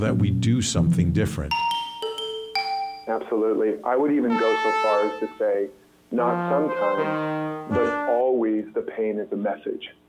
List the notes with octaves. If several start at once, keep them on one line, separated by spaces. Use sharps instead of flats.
A#2 F#3 C#4
B2 D3 E3 F3
A#5
G7
A4
G7
G5
A4
F3
C5
D#3
D4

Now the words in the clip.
that we do something different. Absolutely. I would even go so far as to say, not sometimes, but always the pain is a message.